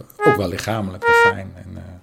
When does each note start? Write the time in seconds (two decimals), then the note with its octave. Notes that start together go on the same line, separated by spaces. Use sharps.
0.21 G#4
1.04 A#4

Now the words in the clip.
ook wel lichamelijk en fijn. En